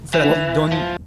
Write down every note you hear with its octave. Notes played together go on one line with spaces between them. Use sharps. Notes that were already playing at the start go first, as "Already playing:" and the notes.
E3
F3